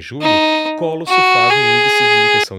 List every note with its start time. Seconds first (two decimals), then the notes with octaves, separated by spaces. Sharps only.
0.22 D#4
1.09 F#4
1.50 G#4